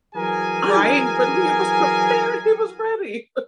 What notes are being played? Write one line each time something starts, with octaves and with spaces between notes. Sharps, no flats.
E3 F#3 G#4 A#4 G#5